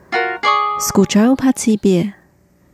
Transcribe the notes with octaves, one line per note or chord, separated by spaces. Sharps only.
F4 F#4 A#4
G#4 D5 C#6 D#6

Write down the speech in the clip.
скучаю по тебе，